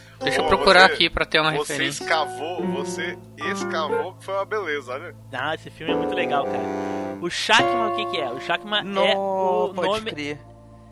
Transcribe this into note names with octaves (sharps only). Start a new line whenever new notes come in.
C4 G4 B4
F#4
F3 F#3
G3 D6
F4
A4 A#4 C5
E2 D4 G#4 A4 B4 C5 F#5
B2 E3 F3 G4
G2
F4 C#5